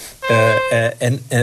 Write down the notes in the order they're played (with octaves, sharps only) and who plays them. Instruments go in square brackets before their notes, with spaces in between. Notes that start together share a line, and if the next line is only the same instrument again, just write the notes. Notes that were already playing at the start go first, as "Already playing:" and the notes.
[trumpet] C5